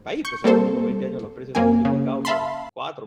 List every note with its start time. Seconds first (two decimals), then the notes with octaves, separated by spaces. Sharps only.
0.25 C#6 G6 C#7
0.44 G3 A#3 C4 A4 C5
1.55 F#2 A#3 C4 G#5
1.85 C#3
2.25 E5 F5 A5 B5 C6